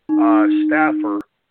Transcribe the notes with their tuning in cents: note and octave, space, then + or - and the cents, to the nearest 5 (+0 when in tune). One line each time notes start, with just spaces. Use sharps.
D#4 -20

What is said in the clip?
uh, staffer